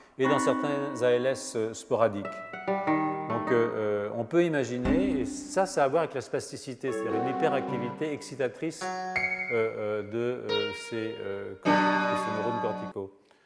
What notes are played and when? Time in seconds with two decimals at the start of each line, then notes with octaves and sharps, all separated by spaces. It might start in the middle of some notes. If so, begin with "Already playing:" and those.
0.24 C4 D#4 B5 C#6 A#6
2.25 E5
2.53 F#5
2.67 G3
2.87 D#3
3.30 A3
3.47 D#4
4.85 C4 D4
6.88 G3 E4 A4 C#5
7.10 G3 C4 F#4 G4 A#4 F#5
7.67 C#3 G3 D4 B5
8.81 F#3
9.16 C7 C#7
10.49 A#4
11.65 B2 F#3 D4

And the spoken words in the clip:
et dans certains ALS euh, sporadiques. Donc on peut imaginer, et ça, ça a à voir avec la spasticité, c'est-à-dire une hyperactivité excitatrice de ces, neurones corticaux.